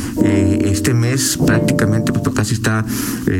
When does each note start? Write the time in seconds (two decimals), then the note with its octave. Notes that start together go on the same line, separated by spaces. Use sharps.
0.16 A#2 G3 A#3 D#4
1.39 E2 C#3 F3 A3 D4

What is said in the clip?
Eh, este mes prácticamente pues, casi está